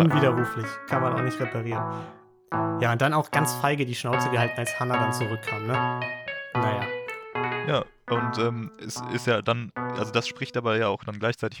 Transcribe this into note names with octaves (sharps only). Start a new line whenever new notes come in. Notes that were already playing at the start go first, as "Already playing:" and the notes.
A2 E3 B3
A3
C#4
A2 E3 C#4
D#4
E4
F#4
A2 E3
A2 E3
B2 C#5
B2 C#5
D#5
D#5
B2 C#5
C#5
A4
B2 C#5
D#5
C#5
B2 B4
B4
A4
B2 G#4
F#4
G#4
B3
B2 A3
B2
B2 B3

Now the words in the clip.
unwiderruflich. Kann man auch nicht reparieren. Ja, und dann auch ganz feige die Schnauze gehalten, als Hannah dann zurückkam, ne? Naja. Ja, und ähm, es ist ja dann, also das spricht aber ja auch dann gleichzeitig